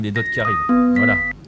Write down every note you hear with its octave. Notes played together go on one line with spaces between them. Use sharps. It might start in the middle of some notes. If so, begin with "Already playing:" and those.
A#6
D#6
B3
B6